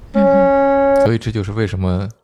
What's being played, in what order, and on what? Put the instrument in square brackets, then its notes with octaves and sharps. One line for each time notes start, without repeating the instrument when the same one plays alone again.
[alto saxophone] C#4